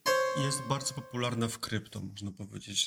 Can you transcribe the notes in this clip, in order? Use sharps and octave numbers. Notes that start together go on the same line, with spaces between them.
C5 C#5 C6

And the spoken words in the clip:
jest bardzo popularna w krypto, można powiedzieć.